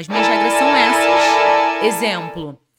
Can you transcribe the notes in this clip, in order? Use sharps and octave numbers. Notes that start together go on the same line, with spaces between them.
E4 A4 A#4 D5 G#5 A5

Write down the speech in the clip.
As minhas regras são essas. Exemplo,